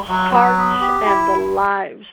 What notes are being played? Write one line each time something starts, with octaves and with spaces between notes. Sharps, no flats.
F#3
F#3
B3
G4
E4